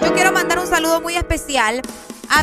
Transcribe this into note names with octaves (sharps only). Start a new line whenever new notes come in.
E3 F3 A3 D#4 F#4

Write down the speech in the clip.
Yo quiero mandar un saludo muy especial a